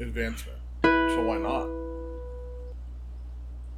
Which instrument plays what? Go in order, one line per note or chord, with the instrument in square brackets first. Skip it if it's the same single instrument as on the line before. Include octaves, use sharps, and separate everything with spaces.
[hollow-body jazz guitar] E4 [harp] B4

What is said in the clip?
advancement. So why not?